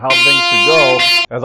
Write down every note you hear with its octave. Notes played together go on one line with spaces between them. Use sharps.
F4
F4